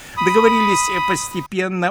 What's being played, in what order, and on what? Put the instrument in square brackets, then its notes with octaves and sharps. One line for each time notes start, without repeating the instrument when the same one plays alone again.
[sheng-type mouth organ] B5 D#6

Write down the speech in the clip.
договорились постепенно